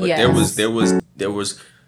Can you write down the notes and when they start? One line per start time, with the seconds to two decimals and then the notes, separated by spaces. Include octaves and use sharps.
0.24 F#2 C#3 E3
0.81 F#3 C#4 F#4 A4